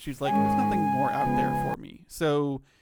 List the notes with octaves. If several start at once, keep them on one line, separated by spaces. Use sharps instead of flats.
G5
G#2 D#3 G#3 C#4 G#5
C#3 F3 G#3 B3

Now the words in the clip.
She's like, "There's nothing more out there for me." So